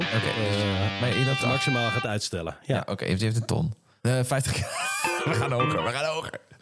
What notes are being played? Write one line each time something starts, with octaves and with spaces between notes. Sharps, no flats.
E2 G2
G4
F4 C5 A5
F4 G4 A#4 B4
D3 D#3 C5 D6
F#4 A#4 A#5 B5 D6